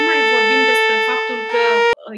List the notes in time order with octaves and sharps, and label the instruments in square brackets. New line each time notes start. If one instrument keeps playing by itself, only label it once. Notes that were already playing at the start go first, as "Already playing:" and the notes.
Already playing: [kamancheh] A4
A#4